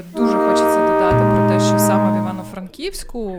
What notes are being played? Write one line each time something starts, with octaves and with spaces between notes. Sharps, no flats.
A#3 D#4 G4
A#2 G#3